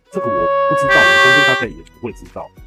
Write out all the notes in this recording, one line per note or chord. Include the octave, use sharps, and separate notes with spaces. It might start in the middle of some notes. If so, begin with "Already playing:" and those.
C#5
G4